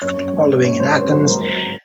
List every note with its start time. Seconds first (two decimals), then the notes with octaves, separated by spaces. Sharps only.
0.02 F#2 C#5
0.17 F#2
0.33 G#1
0.49 C#3
0.65 F#2 C#5
0.80 G#1 C5
0.95 C#3 B4
1.11 F#3 C5
1.27 G#1 A#4
1.43 G#1